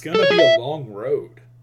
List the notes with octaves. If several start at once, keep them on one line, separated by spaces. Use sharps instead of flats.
A4
C#5
G#4
E5